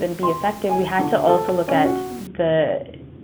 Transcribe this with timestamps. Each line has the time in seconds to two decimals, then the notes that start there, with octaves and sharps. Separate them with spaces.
0.23 C6
0.69 G#5
0.99 D3
1.28 A4
1.68 C#4
1.84 F#4